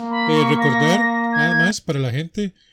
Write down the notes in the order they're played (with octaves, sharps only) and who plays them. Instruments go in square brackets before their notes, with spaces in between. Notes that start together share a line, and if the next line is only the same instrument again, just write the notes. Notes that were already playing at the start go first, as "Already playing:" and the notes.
Already playing: [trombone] A#3
[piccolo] B5
C#6
A#6
G#6